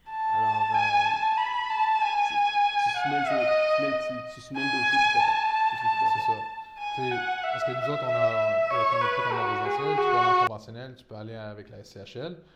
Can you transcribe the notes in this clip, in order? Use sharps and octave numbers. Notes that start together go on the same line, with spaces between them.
A5
G#5
A5
B5
A5
G#5
F#5
D#5
G#5
A5
A5
A5
G#5
F#5
E5
E5
E5
C#5
B4
F#4
G#4
F#4